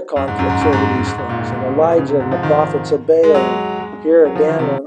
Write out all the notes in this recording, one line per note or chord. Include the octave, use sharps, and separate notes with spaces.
F#2
G#2
F#2
G#2
F#2
G#2
G#2
G#2
G#2
A#2
G#2
G#2
C#3
F3
C#3
C3
G#2
F3
D#3
G#3
F#3
G#3
F#3
F3
D#3
C3